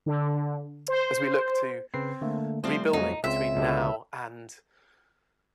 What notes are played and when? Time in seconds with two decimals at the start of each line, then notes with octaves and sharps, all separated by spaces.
0.06 D3
0.88 C5
1.94 C#3 C4 B4 C7
2.21 D3 A3 A#3
2.64 F3 G3 A3 C4 C5
2.93 F2 F#3 D#4
3.24 C#2 C4 F4 E5 C6
3.55 C#2 B2 D3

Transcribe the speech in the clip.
As we look to rebuilding between now and